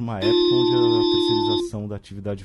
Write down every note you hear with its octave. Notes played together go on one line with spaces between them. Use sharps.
D#4 F4 A5